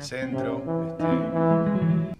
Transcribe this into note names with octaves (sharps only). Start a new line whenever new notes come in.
C4
C3 C#4
E3
E3 D#4
C4
A3
E3
G#3
G#3
F#3
E3
F#3